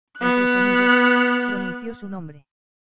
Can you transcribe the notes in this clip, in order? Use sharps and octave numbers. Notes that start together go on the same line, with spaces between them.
B3 F#6